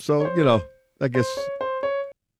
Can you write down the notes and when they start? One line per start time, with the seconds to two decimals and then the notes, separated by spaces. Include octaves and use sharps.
0.20 C#5
0.25 C5
1.15 C5
1.37 C#5
1.61 C5
1.83 C#5